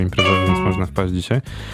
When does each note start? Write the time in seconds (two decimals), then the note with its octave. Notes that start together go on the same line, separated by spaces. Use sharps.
0.19 D5
0.25 F#3 C#5
0.49 F#3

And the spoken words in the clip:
imprezowych, więc można wpaść dzisiaj.